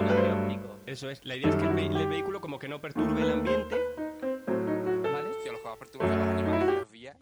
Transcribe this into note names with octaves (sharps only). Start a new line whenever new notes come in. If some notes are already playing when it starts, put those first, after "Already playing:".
Already playing: G2 F#3 A3
B4
C5
F#2 D#3 G3 A4
E4
F#4
G4
D#2 D#3 A3
B4
C5
B4
D#4
C4
A2 F#3 A3 C4
D#4
F#4
A4
F#2 F#3 A3
D#4
E4
F#4
G4